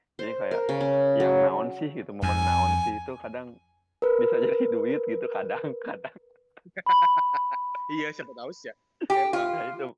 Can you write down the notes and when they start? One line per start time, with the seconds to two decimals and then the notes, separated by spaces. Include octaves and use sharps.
0.19 C5
0.51 A#4
0.69 C#3
0.81 C#4
1.20 F#3
2.23 F2 G#5
4.02 A#4 B4
6.86 B5
9.10 G4
9.33 F4